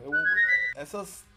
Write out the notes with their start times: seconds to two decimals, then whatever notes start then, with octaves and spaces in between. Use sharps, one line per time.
0.13 F#6
0.25 G#6
0.36 A#6
0.48 B6